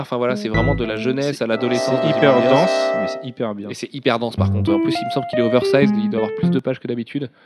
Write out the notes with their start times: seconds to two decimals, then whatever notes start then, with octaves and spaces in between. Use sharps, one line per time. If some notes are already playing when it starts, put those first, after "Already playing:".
0.30 G#3
0.54 G#1 E3 B6
0.84 A3
1.52 A#3 C4 D4 G4 D#5 E5
4.38 G2
4.67 E4
4.95 F5
5.33 D#5
5.62 G4
5.82 G#3
6.18 A4
6.43 F3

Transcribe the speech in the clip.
Enfin, voilà, c'est vraiment de la jeunesse à l'adolescence. C'est hyper dense, mais c'est hyper bien. Et c'est hyper dense, par contre. En plus, il me semble qu'il est oversized. Il doit avoir plus de pages que d'habitude.